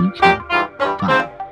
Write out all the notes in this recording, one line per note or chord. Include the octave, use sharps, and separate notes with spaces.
A#2 G#3 G4
G#2 E3 G3 F4
G2 E3 G3 C#4
G#2 F3 G#3 C4